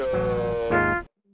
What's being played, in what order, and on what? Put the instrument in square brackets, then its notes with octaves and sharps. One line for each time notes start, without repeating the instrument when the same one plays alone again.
[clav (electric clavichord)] A1 F#3
[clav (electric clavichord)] D#2 G#2 G#3 [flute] F4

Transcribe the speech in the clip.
uh,